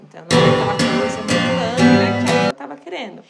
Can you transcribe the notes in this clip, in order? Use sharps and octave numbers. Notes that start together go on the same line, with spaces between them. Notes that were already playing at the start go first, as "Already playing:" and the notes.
D2 C3 E3
F2 C3 F3
F2 C3 F3
G#2 E3 G3 B3
E3 G3 B3